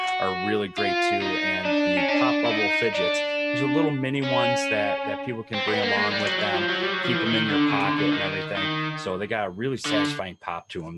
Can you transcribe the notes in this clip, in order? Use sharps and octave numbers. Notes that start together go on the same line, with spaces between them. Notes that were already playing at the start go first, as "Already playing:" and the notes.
Already playing: F#4
F4
D#4
D4
C#4
D4
E4
D#4
D4
C#4
C4
B3
A#3
G#3
G3
F#3
F#3
F3
F#3
G3
F#3
F3
E3
D#3
D3
C#3
D3
D3
D#3
D#3
D3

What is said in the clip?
are really great too. And the pop bubble fidgets, these are little mini ones that that people can bring along with them, keep them in your pocket and everything. So they got a really satisfying pop to them.